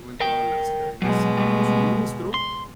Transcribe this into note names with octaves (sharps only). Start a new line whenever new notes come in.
A#4 G5
B2 F#3 G#3
G3 A3
C6